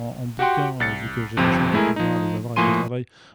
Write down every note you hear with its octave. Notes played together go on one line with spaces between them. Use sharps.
F#4 G4 F#5 G5 C6
C2 A6 C#7
G1 F2 C3 F3 C4
G#3 A3 E4 G#4 A#4
F3 D#4
A2 F3 A#3 G#5 C6 D#7